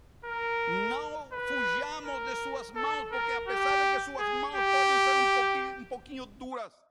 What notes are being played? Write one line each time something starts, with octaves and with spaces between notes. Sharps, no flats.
A#4
B4
A#4
A4
A#4
G4
G#4
G4